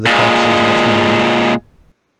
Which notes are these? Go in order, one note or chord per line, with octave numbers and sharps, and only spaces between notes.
A#2 G#3